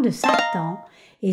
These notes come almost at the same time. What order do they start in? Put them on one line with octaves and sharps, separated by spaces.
A5 D#5 F5 A#5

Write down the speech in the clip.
de Satan et